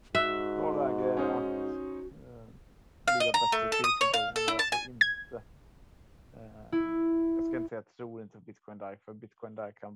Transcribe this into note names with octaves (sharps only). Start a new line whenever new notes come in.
G#2 F#4 E5 F#6
C#4 D#4 C5
F5
D#5
A#5
A3
A4
D#6
C#5
F5
A4
E4
A5
G#5
G#6
E4